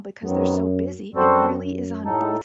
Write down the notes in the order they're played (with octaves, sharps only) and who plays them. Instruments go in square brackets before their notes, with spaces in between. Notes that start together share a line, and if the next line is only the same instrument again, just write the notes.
[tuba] F#2 [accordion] C3 D#3 F#3 B3
[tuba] F#2 [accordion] G3 C4 F#4 A4 C5
[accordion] A2 G3 D#4 A4